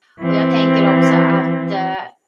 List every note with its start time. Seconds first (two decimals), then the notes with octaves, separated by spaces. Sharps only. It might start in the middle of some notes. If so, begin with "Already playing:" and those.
0.19 E3 C4